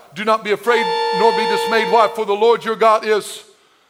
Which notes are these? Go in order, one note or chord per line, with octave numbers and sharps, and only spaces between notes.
A#4 A5